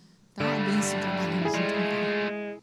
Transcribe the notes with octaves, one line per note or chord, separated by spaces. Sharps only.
G2 D3 G3 A3
E4 G#4
G#3 A3 F4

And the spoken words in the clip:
Está uma bênção trabalhando junto com o pai.